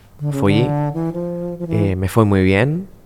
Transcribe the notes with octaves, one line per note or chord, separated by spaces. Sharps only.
D3
C#3
D3
E3
F3
F3
E3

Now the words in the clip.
fui, eh, me fue muy bien.